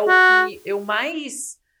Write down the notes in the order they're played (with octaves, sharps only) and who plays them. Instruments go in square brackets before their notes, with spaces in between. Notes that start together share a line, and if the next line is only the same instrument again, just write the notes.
[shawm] F#4